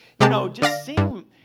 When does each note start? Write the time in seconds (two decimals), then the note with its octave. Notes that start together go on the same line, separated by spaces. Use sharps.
0.20 C3 G#3 G4 A5
0.62 D3 D5 F5 A#6
0.97 G2